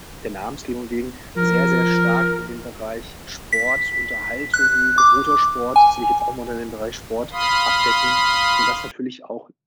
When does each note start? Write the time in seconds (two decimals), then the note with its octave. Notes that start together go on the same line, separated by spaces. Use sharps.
1.37 F3 A#4
3.53 B6
4.54 F#6
4.98 D6
5.76 G#5
7.32 F5 B5 C6 D#6